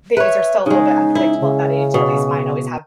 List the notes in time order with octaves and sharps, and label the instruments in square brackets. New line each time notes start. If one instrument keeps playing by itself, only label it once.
[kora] B4 C#5 [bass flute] E5
[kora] C#3 G#3 [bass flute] D#4
[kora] E4
[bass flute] C#3
[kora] B2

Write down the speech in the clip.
babies are still a little bit unpredictable at that age. At least mine always have